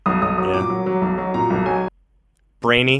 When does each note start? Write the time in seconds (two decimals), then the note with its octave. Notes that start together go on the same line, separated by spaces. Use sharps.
0.06 B1 D#6
0.22 B1 D#6
0.38 F#3 D#6
0.54 A#2 D6
0.70 F#3
0.86 F#3
1.01 B1
1.18 F#3
1.34 A#2 A#5
1.50 B1
1.66 F#3 G#5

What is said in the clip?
Yeah. Brainy.